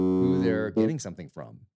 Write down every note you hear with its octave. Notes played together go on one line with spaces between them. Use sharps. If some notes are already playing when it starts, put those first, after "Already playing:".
Already playing: F#2
A2